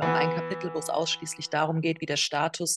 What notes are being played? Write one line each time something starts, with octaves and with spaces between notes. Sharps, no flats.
E3 B3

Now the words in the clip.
auch ein Kapitel, wo es ausschließlich darum geht, wie der Status